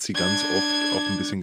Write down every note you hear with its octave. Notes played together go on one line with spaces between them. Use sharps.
D4 G#6